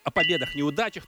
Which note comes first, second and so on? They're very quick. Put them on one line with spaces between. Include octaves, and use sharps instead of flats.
B6 F7 F#7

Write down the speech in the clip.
о победах, неудачах,